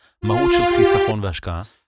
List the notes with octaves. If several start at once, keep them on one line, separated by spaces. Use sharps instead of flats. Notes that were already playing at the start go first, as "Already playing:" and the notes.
F4
G4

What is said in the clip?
המהות של חיסכון והשקעה?